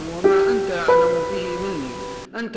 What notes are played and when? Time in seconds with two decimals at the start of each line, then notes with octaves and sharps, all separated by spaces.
0.24 G4
0.88 B4